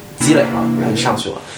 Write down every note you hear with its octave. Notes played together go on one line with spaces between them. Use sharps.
C3 E3 A#3 D4 E4